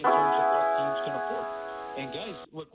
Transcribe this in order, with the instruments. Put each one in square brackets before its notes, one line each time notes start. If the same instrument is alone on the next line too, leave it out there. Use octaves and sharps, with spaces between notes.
[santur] B3 C#4 E4 G#4